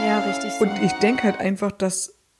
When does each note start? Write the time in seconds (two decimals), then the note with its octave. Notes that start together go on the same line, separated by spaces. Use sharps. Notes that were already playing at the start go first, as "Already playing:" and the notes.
Already playing: C#4 E4 A4 F5
0.63 C4 D#4 F#4 F#5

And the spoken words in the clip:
Ja, richtig so. Und ich denke halt einfach, dass